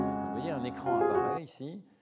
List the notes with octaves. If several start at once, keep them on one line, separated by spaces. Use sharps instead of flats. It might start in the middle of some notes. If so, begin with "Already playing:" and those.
Already playing: F2 C#3 G#3 F#4
F4
G#4
F#4